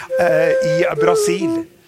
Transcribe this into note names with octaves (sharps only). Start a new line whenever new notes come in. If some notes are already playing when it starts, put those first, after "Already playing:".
C5
A4
G#4
E4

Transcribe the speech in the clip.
eh, i Brasil